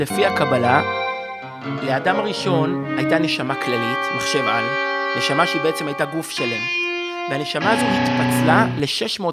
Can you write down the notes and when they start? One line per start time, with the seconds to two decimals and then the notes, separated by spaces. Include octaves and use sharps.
0.10 G2 A#3 C5 F#5
0.65 G4 C5 F5 G5
1.42 C3
1.61 A#2 C#3 A3
1.78 C#3 G#3 F5
1.93 E3
2.05 G3 C#4 A#4
2.40 C#3
2.85 D#4
3.48 C#4 G4
6.38 F4
7.62 B2 C#4